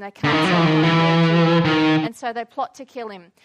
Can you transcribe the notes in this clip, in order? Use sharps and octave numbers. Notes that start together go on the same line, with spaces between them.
D3
D#3
F#3
F3
E3
D#3
E3
D#3